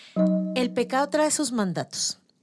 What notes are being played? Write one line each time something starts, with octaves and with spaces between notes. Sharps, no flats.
F#3 D#4 D#5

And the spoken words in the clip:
El pecado trae sus mandatos.